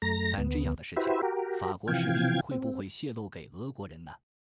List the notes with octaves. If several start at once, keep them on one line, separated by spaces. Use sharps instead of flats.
F#2 A3 A#5 A#6
D2 B3
E4 F#4 G4 B4 C5 E5
F#4 G4 A#4
C3 E3 F3 F5 G5 G#6
C4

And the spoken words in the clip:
但这样的事情，法国士兵会不会泄露给俄国人呢？